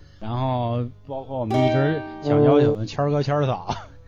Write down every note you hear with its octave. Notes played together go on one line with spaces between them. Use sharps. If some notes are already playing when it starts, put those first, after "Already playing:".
D#4 G4
D3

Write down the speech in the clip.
然后包括我们一直想邀请的谦儿哥、谦儿嫂，